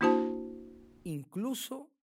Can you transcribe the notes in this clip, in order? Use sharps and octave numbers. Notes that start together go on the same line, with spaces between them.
A#3 D4 E4 F#4 C5 A5